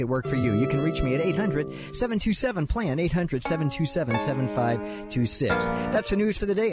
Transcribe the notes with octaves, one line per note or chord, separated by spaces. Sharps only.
C2 D3 G4 E5
C#4
G#3 D#4 C#5 A5
A#1 G2 A#3 B3 A#4 D5 F5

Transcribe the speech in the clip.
it work for you. You can reach me at 800-727-PLAN, 800-727-7526. That's the news for the day.